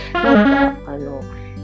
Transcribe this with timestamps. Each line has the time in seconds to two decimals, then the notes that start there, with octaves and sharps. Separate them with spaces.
0.15 F4
0.25 C#4
0.35 G#3
0.45 C#4